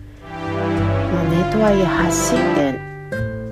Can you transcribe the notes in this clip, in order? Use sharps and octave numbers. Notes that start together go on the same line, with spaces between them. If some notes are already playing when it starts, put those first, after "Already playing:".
G2 E3 G4
E4
C#4
F4
E4
G2 F3 E4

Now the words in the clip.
まあねとはいえ発信って